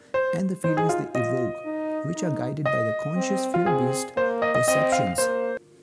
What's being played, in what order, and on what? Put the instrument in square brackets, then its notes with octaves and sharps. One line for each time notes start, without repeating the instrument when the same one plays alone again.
[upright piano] C5
[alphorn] D#4 [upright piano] C5
[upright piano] G#4
F4
[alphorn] F4 [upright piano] D#5
[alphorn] D#4
D#4
[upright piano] D#5
[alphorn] C4
[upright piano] F4
[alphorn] C4 [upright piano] G#4
[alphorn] A#3 [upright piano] C5
[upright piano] D#5
D#5
[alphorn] C4 [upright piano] D#5
[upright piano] F5
[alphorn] A#3 [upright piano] C5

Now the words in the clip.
and the feelings they evoke which are guided by the conscious fear based perceptions,